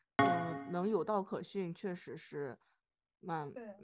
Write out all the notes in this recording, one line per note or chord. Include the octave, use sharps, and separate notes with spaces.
C#4 G#4 F5 C#6 F#6 A#6